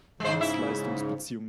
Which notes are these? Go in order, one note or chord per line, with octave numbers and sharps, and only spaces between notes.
G#2 C#3 G#3 C5
E4 E5